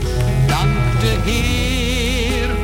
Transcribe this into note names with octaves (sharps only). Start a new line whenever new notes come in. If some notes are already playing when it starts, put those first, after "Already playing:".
B2
C3
C#3
C#3
B2
A#2
G#2
G2
G2
A2